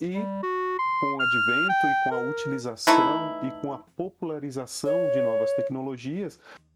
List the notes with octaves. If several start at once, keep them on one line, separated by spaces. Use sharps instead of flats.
G3
F#4
C6
F6
G5
A#4
E3 A3 D#4 E4
C#5